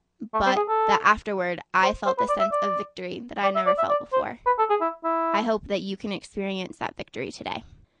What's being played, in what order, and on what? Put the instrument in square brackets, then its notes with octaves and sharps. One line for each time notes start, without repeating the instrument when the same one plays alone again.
[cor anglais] A3
C4
G#4
A4
C5
C5
B4
D5
E5
D5
D5
E5
D5
E5
D5
C5
B4
A4
G#4
E4
E4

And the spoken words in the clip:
But that afterward, I felt this sense of victory that I had never felt before. I hope that you can experience that victory today.